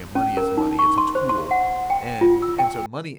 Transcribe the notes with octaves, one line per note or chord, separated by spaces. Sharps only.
C#4
A#4
D#4
C#6
C6
C5
C6
F#5
G5
F4
E6
G5